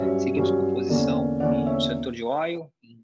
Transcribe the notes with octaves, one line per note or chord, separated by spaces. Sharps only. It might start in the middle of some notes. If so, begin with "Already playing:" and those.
Already playing: G2 F#3 C#4 C#5 E5
G2 F#3 C#4
E2 D3 A#3 C#4
E2 D3 A#3 C#4 D5 F#5
C#5 E5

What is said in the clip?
seguimos com posição no setor de óleo,